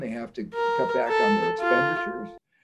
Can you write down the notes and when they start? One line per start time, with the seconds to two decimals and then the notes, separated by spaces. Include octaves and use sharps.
0.54 A#4
1.08 A4
1.60 F4